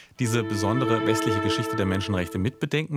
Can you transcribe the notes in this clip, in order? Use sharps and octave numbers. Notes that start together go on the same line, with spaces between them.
E4 A4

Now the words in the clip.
diese besondere westliche Geschichte der Menschenrechte mitbedenken.